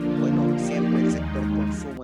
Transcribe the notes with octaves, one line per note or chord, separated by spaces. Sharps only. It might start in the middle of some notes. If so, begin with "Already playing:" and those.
Already playing: D3 F3 A#3 D4 F4
F3 A#3 D#4 G4 D5
D#2 D#3 G#3 D#4
F3